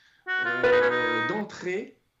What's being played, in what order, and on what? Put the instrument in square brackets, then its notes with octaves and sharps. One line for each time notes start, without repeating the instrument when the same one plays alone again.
[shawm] F#4
F4
[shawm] F4 [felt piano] B4
[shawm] D#4
C#4
D#4